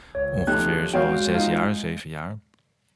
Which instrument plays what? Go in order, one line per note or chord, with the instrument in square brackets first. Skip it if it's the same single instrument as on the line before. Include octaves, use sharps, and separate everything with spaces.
[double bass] C#2 [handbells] C#5
[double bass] F3 [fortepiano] A3 D#4 G4 [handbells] F#6
[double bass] G#3 [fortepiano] F#4 C#5 F5 [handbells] G5
[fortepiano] D#4 F4 F5